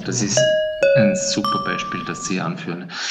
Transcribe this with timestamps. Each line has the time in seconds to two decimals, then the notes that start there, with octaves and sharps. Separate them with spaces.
0.37 D#5
0.83 C#5
1.44 D6